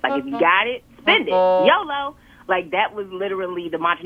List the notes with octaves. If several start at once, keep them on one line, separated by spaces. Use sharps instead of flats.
C#4
A#3
G#3
F#3